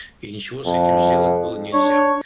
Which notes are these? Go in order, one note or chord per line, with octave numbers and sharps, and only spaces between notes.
F2
D4 C#5